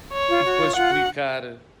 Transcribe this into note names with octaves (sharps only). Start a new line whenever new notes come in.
C#5
F4
F#4
F4
F4 F#5
F#4